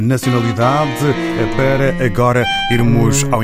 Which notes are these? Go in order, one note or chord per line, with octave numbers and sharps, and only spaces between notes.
C4 F#4
D#4 F4 A#4 G5
F3 E4
A2
F3
G5
C#3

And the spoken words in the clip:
nacionalidade eh, para agora irmos ao